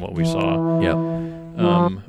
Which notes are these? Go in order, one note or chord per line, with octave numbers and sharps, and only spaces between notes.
E3
F3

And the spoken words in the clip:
what we saw. Yep. Um,